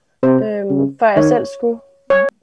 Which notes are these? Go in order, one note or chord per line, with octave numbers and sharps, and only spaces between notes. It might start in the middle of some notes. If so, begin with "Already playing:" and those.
C3 C5
C#3
D#3 C#5
C#5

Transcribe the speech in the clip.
øhm, før jeg selv skulle. Mm.